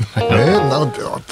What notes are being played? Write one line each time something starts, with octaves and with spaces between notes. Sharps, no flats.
F2 D#3 F#3 A#3
B3
C#4
F#4
D#2 C#3 F#3 A#3 G#4